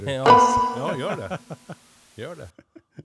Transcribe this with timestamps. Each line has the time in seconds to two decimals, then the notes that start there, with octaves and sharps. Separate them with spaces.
0.26 A#3 B3 B5